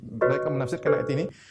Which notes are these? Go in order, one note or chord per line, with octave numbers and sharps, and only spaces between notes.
F#4 G4 B4 C#5 D#5 C#6
D4 G4 A4 B4 C5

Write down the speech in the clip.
mereka menafsirkan ayat ini,